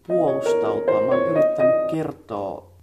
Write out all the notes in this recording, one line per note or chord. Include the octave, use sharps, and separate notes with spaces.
D#5
C#5
A#4
A#4
C5
C#5
D#5
D#5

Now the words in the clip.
puolustautua, mä oon yrittänyt kertoa